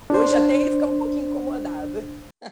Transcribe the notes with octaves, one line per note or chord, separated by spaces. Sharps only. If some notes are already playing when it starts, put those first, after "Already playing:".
D4 C5